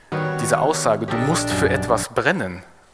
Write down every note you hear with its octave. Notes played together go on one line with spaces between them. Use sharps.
D#3 G3 B3 F#4 C#5
A#1 D4 G4 A4 A#4 D#5
F#2